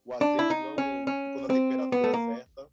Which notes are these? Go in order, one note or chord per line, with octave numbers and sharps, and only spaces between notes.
D4
E4
D#4
C#4
C#4
C4
B3
A3
A#3